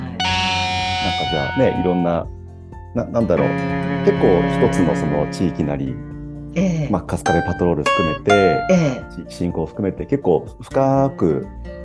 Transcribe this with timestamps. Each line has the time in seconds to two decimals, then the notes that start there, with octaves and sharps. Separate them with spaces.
0.20 F#5 A#5
3.32 C#3 F3
7.26 G5
7.86 C#5
8.30 F5